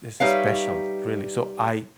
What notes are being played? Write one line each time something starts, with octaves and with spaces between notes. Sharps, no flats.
G3 D#4 B4 C#5 E5 F5